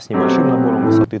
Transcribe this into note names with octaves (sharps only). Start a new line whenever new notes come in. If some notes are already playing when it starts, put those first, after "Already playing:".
B2 F#3 A3 C4 G4
A2 E3 A3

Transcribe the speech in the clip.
с небольшим набором высоты,